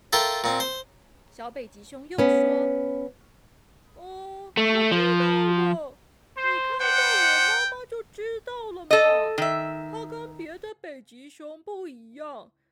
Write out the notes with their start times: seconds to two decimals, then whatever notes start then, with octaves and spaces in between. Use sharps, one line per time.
0.13 F4 A4 A#4 E5 G5
0.44 A#2 C4
0.60 C5
2.18 B3 C#4
4.57 A3
4.92 F3
6.37 C5
6.81 D4 C5 F#5 G5
8.91 A4 D#5
9.38 D#3 E5